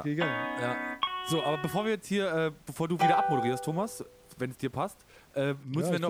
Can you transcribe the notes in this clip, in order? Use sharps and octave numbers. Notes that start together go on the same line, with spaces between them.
B3 C#4 D#4 C#5
F#4 C#6
G4 B4 G5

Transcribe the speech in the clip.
okay, geil. Ja. So, aber bevor wir jetzt hier, äh, bevor du wieder abmoderierst, Thomas, wenn es dir passt, äh, müssen Ja, wir ich noch.